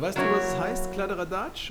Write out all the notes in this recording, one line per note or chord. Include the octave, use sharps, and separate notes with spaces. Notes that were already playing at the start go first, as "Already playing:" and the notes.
F#3 A#3 E4 F#4 C#5